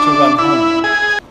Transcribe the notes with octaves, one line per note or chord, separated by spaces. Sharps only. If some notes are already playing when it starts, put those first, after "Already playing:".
Already playing: D4
E4
G#4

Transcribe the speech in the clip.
to run home.